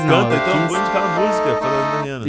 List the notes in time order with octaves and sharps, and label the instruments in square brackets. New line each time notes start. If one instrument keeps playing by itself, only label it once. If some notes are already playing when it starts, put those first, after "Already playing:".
Already playing: [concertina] F4 C5 G5
A3 D4 G4 C5 F5
A3 D4 G4 C5 F5
A3 D#4 A4 D#5
A3 D#4 A4 D#5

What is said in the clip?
não, canta, eu então eu quis- vou indicar a música fazendo da Rihanna.